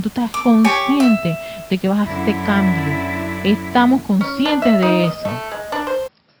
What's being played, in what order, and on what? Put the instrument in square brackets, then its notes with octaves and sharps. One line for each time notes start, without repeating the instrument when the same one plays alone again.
[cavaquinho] D6
G4 C#5 G#5 C#6
E5
[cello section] F#2 D3 E4
[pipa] C#4
D4
E5
D#4
D#5
A3
G#3
D4
C5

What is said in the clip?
tú estás consciente de que vas a hacer este cambio, estamos conscientes de eso.